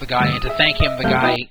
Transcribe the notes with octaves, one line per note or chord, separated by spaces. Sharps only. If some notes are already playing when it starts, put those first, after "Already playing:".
D2 G2 E6 A6
D#6
G#4 E5
D#5 E5
C2 F#2 C3 A3 F5 G6
B3 E4 F#4 B4 D#5 G5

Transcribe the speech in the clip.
the guy, and to thank him, the guy